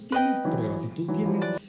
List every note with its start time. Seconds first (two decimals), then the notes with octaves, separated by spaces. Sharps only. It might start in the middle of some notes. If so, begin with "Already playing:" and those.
0.12 B4 D#5 G5
0.45 E3 F#3
1.08 E3 F#3
1.25 F3 G3
1.42 B4 D5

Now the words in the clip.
tienes pruebas, si tú tienes